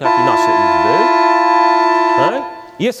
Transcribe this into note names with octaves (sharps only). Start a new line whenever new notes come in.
E4 F4 A5